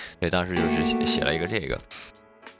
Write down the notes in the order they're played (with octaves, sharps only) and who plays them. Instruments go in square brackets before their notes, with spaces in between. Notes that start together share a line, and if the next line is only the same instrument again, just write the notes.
[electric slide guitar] A3 A#3 G4 [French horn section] F#4